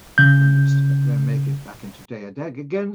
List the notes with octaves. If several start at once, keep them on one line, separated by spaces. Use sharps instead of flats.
C#3 G6